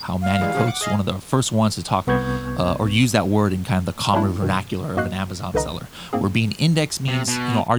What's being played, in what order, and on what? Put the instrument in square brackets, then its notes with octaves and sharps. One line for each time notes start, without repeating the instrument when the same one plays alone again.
[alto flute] F5
[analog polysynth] E3 G3 G#3
C#3 F3 C#4
F#5 D6
G#4 D#5 F5
[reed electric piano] C2 B3 C#6 G6 G#6
[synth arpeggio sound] F#3 A3 A#3 C#4 D4 E4
G2 B2 D#3
G#2 A#3 F#4 D#5 F#6 C7
C2 D3 E3 B4 D#5 A#5
G#2 A#3 C4 G#4
[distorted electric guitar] C3
B2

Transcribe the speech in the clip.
how Manny Coats is one of the first ones to talk uh, or use that word in kind of the common vernacular of an Amazon seller. Where being indexed means, you know, are